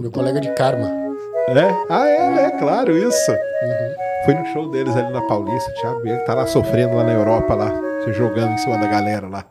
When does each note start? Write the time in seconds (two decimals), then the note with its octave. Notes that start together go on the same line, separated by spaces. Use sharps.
0.14 C#4 C#5
0.34 E5
0.44 B4 D#5
0.74 C#4
1.03 G#4
1.32 B4 E5
1.62 G#4 A#5
1.91 B4 F#5
2.21 C#4
2.51 C#4
2.79 B4
3.09 C#5 D#5
3.39 C#5
3.54 D#5
3.68 C#5
3.98 C#5 F#5
4.28 E4
4.57 E4
4.86 C#5 G#5
5.16 E4 A#5
5.45 C#5 A#5
5.75 A#4 A#5
6.05 A#4 F#5
6.34 E4 E5
6.64 C#5
6.93 D#4
7.23 F#4
7.52 D#4
7.82 C#5
8.11 D#4
8.41 D#4 F#5
8.70 D#4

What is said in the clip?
Meu colega de Karma. É? Ah, é, né? Claro, isso. Uhum. Foi no show deles ali na Paulista. Thiago Bianchi tá lá sofrendo lá na Europa, lá. Se jogando em cima da galera lá.